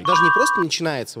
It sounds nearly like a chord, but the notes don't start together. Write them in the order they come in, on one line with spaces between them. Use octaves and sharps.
C#6 D6 B5 G6